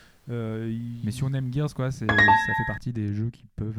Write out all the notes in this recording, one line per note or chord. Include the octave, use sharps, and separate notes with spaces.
G#6
A#6
A5